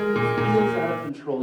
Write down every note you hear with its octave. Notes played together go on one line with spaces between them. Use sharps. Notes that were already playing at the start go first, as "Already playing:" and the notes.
Already playing: G#3 A#4
A#2
A#2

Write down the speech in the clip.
that feels out of control.